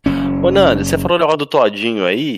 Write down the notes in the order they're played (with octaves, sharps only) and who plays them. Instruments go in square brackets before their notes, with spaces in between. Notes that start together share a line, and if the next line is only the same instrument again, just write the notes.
[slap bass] F#1 C#4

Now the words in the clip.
Ô, Nando, você falou o negócio do Todinho aí.